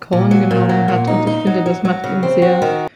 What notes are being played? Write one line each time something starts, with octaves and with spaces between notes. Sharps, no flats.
A#2
F#3
A#2
F#3
A#2
D#4
D#4
F#3
F#3
F#3
C#3
C4
F#4
D#3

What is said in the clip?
Korn genommen hat. Und ich finde, das macht ihn sehr